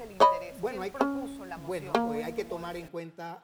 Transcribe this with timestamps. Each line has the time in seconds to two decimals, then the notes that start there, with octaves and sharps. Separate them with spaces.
0.20 C#5 D#5 B5
1.01 C#4
1.95 A#3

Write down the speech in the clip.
el interés? Bueno, ¿Quién hay, propuso la moción? Bueno, pues, eh, hay que tomar en cuenta,